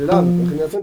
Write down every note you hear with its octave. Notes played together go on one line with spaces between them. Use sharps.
F3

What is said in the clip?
el la generación